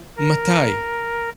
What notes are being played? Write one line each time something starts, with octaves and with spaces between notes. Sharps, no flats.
A#4